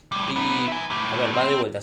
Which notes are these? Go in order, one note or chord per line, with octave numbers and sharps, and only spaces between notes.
A2 G3
B3 D#4
E5 G#5
A2 G4
C4